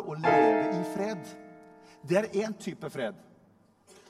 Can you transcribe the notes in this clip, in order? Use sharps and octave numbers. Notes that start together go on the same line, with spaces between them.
D#4 A4 E5 F5 G#5 A5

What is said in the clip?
og leve i fred. Det er én type fred.